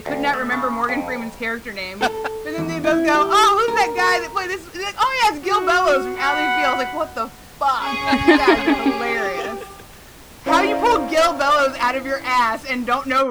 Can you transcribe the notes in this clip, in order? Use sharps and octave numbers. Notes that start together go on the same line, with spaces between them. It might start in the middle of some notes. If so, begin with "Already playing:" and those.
D2
A3
C#3
F2
A4
E2
E4
G4
A#4
A#4
F#4
F#5 B5
C#4 G#4 C#6
C6
G4
C#4 E4 C5 D5 F5 A#5